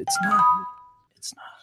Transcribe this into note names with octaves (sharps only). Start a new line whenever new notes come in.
G5
F6
G#6
D#6
B5